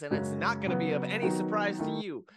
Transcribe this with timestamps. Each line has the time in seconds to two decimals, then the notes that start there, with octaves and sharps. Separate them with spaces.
0.11 F#2 C#3 G#3 C#4 F#4
0.67 C#3 F#3 B3
1.22 D#3 F#3 B3 D#4 F#4
1.78 D#3 A3 E4